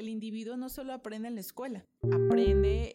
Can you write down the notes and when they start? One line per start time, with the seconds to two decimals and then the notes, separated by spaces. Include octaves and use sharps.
2.04 A#2 G4
2.30 A#3
2.47 C#2